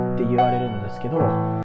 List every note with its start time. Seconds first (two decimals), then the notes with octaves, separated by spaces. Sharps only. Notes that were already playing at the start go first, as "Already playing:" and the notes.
Already playing: B2 F#3
0.38 F#5
1.16 A2 E3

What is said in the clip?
て言われるんですけど、